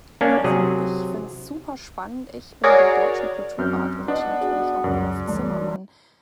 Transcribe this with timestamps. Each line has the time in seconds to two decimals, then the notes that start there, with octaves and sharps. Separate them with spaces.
0.21 A#3 C#4 D4
0.44 C3 F#3 G#4
2.64 F#4 G#4 A#4 C#5 D5
3.58 F#2 C4 F6 G6
4.08 B3 D4 D#5
4.41 F#4 G#4 D5
4.84 F#1 C#2 F#2
5.28 E3 G3 A3 D4